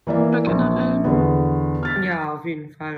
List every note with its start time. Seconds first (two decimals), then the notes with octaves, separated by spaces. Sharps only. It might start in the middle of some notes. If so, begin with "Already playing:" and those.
0.07 E3 A#3 D5 E5
0.47 A#1
1.04 E2 D3 B3
1.83 F6 A6 B6